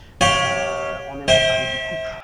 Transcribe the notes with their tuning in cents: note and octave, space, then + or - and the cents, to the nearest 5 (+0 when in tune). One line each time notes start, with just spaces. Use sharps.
G4 +0 C#5 +0 F5 +35
C5 +30 E5 -30 G5 +0